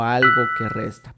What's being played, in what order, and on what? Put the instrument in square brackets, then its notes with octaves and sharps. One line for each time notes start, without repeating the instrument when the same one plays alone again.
[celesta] E6 B6 [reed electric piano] F#6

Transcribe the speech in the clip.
a algo que resta.